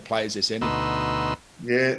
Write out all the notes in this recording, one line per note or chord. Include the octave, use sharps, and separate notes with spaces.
D2 B2 D#4 B4 C6 E6